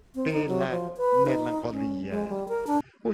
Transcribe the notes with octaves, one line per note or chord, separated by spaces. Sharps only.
C4
D#4
F#3
F3
B4
D#4
C#4
G#3
G3
A#4
D4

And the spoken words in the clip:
pela melancolia. O